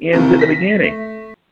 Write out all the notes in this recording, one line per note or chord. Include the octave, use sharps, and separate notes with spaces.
D#2 C3 D#3 E3
A#6 B6
A3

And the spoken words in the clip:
end to the beginning.